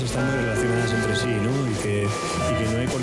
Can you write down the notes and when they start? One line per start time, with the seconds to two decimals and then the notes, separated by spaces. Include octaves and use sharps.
0.17 A1 G3 E4 G4 C#5 G5 F6
0.57 F#4
2.03 D6
2.40 D#3 E4 D#5